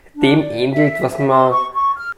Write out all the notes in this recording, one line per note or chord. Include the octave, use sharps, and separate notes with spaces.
D4
D5
E5
E5
C6
C#6
C#6
F6